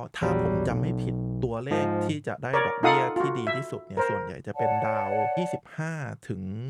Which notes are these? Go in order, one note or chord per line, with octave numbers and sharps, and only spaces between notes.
A#1 E2 F#3 G3
B1
G#2 F3 D#5
A#4 C#5 D5
D#4 F4 A4 F5 F#5 D#6
F4 F#4
E5
A#4 C5
C#5 D5 F#5 A5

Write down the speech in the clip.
ถ้าผมจำไม่ผิดตัวเลขที่จะได้ดอกเบี้ยที่ดีที่สุดเนี่ยส่วนใหญ่จะเป็นดาว 25 ถึง